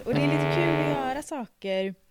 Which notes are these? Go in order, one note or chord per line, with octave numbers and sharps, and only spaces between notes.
E2 D3